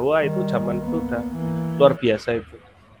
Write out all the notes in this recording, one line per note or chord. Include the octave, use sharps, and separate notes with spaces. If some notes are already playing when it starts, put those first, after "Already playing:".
D#3 G3
A#3 B3
E3 A#3